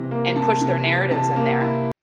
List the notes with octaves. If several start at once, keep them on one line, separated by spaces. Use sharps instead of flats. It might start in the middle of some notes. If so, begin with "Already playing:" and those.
Already playing: C3 E3
A#3
C3 A5
C3
E3
C3 A5
A#3
E4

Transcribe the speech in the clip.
and push their narratives in there.